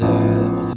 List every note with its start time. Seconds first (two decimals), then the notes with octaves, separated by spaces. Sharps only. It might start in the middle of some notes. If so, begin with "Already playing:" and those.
Already playing: A1 F3
0.09 B3
0.24 F3
0.38 B3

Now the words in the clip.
uh, also